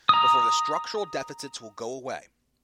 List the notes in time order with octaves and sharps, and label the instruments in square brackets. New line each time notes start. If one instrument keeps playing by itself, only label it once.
[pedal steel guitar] A#5 D#6